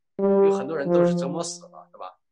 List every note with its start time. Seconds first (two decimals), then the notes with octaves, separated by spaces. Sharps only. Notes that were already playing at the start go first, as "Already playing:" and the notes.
0.19 G3
0.86 F3